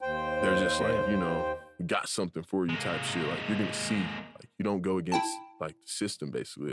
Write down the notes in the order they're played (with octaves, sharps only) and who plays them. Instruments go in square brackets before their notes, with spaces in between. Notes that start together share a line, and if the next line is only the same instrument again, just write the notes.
[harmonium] D#2 C5 G5
[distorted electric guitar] G#3 A#3
[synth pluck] E4 G5 A5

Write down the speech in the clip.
they're just like, you know, we got something for you type shit. Like you're gonna see. Like you don't go against like the system basically.